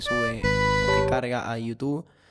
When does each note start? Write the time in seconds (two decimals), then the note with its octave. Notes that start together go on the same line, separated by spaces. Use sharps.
0.06 D5
0.44 G#1 B4 B5
0.88 G4 C#5 A5